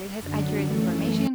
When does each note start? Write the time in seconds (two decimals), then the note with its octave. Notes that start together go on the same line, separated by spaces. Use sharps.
0.21 F#2 D3 F#3 D4
0.64 F#2 E3 A3 C#4 A4